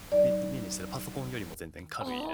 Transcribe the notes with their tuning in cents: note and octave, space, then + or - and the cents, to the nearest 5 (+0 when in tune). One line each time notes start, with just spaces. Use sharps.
F#3 +35 D#4 +0 D5 +0